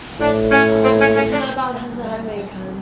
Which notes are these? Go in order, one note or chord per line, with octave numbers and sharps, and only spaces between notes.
A2 D4
C#4
C4
C#4
C#4
D4